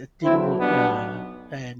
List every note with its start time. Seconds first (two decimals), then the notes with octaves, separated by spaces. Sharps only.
0.24 E2 D3 F#3 C4 E4
0.57 B1 B2 G3 B3 D4
0.90 B1